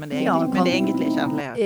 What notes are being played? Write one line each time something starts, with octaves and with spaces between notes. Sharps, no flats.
C4
F#3
B3
B2
C4
B2 E4
D#4
A3 C4
D#4
B2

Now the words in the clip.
men, det er egentlig, ja, kan, men det er egentlig kjærlighet?